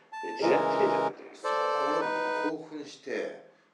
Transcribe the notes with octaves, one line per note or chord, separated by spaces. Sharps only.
A5
C#3 E3 G#3 A#4
A4 C5 D5
D#4 B4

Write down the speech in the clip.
う。でじらじれちゃったんじゃないそれ俺も興奮して